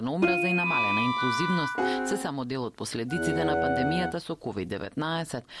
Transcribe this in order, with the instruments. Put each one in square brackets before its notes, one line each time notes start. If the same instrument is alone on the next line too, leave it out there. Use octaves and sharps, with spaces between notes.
[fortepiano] F4 [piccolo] D#7
[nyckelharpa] B5 D6
[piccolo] F#6
[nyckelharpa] C4 [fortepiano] F#4 G#4
[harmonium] E2 F#5